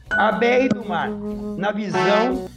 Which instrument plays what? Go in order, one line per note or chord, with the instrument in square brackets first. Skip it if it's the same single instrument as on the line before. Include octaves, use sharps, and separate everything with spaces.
[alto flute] G#3 [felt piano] F#6
[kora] F#3 [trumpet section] A3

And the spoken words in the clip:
a BR do Mar, na visão